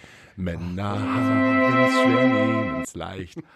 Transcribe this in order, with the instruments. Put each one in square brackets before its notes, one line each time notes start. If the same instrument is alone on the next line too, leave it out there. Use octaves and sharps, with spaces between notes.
[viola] C4 E5